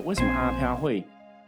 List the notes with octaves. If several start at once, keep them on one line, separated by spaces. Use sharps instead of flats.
A#1 C#3 C4 C5 G#5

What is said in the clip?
为什么阿飘会